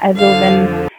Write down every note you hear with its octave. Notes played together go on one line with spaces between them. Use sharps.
F2 D3 F3 F5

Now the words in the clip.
Also wenn